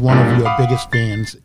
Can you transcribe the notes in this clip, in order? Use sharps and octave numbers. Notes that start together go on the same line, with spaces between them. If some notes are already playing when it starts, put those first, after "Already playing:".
A1 G2 A#2
F5 F#5 B5 D6 D#6
A6 C7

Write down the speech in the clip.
one of your biggest fans